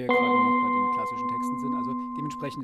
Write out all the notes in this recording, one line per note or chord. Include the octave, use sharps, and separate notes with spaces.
B3 C6